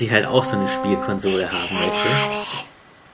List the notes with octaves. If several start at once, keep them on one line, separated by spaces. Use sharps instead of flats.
C4
G#3